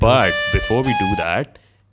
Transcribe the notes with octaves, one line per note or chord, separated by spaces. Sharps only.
D5
G#5